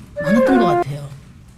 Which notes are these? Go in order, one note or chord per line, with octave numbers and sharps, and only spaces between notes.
D5
C#5
C5
F#4
F4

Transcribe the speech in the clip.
많았던 것 같아요.